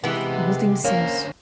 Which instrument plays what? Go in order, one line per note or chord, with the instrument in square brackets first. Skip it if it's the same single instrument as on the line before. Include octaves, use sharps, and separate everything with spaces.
[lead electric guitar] C3 [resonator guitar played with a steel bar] E3 B3 [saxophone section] G#3 G4
[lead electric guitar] D3 C5 [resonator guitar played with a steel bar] A#3 [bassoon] C#4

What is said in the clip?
O último censo.